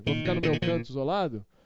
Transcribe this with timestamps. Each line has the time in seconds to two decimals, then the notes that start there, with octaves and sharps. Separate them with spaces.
0.06 A#2 D#3
0.25 A#2
0.43 A#2 D3
0.53 D#3
0.62 A#2 F3